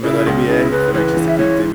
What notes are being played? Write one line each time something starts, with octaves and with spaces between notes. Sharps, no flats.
C#3 E4
C#2
C#3 E4
C#3 B4
E3 B4 C#5
E3
E5
E3 C#5